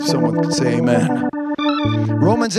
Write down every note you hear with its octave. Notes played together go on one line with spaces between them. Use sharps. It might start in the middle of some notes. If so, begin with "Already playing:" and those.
Already playing: D4
E3
D4
E3
B3
D4
D4
D4 D6
E6
D6
A2
D4